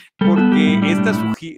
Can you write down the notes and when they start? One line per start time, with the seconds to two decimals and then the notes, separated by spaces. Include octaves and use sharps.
0.21 G3 A4
0.36 B3 A4
0.52 G3 G4
0.67 A2 E4
0.82 G3 D4
0.97 A2
1.12 A2 E4